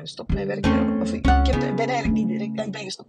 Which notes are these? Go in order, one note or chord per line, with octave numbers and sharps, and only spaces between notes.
D3 G3
E2 A3 C4 C#4
C#2 C4 C#4 F#5
C#3 B3 E4
A3 D4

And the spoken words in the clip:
gestopt met werken, of ik, heb, ben eigenlijk niet direct, ik ben gestopt